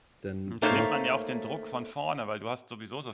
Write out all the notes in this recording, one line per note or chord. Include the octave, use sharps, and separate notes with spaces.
A3 A#3 D#4 C5 C#5 F5